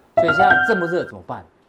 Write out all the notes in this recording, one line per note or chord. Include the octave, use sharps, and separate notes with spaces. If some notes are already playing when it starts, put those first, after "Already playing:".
E5
F6
F#5
G6